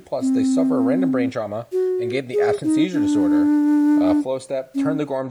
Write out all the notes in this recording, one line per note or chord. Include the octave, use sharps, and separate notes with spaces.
C4
F#4
G#4
D#4
D4
C#4